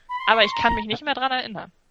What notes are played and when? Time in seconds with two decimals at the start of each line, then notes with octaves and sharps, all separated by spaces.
0.09 B5
0.19 C6
0.30 C#6
0.41 C6
0.52 A#5